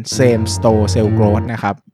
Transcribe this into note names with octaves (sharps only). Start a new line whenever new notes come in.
A2
F#2
F2
F#2
A2
F#2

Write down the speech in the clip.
same store sale growth นะครับ